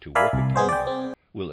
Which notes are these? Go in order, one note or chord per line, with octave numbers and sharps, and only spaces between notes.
A#4 D5 E5 F5 G#5 B5
C2
B3 G#4 C5
D5 G5
C4